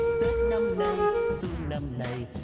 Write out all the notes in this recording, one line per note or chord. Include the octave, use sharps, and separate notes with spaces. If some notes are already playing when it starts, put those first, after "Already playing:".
Already playing: A#4
G#4
G#4
A#4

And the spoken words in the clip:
Tết năm nay, xuân năm nay